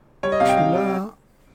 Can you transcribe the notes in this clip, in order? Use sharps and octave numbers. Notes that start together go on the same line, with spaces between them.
G3 C#5
D#5
C3 F5
G5
C3 F5
G3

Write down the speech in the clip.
בשבילה